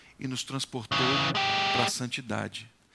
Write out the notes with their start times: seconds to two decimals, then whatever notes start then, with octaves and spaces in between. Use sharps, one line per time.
0.92 C#3 E3
1.35 G#3 G4